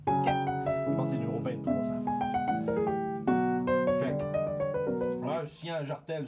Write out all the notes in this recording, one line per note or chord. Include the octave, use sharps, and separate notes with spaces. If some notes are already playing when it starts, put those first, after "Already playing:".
C#3 F#3 G#5
G5
F#5
E5
C#3 E3 G#3
B2 G#3 E5
G#5
G5
F#5
A2 E3 G3 F#5
A#4
G#4
G4
B2 F#3 F#4
C5
C#5
D3 G3
D5
D#5
D5
C#5
B4
B2 F#3 A#4
B4